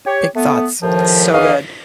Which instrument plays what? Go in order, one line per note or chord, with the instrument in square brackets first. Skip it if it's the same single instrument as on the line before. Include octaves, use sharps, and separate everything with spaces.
[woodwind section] G4 C#5
A3 B3
D#2 A2 D#3 F3
E2 C#3 E3 D#5 F5